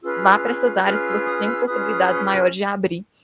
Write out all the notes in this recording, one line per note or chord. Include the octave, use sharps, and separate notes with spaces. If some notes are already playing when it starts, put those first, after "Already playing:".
C#4 F4 G#4 B4 E6
C#4 F4 G#4 B4 F6
E6
D#6
E6
C#4 F4 G#4 B4 D#6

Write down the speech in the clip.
vá para essas áreas que você tem possibilidades maiores de abrir